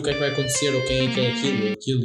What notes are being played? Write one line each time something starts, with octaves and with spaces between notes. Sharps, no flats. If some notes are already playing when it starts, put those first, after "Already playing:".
D5
C5
C4
A#3
G3
A#3
G3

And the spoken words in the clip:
o que é que vai acontecer ou quem é que é aquilo, aquilo